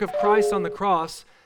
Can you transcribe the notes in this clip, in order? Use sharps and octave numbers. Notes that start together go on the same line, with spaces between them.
F#5
D5
F5
G#4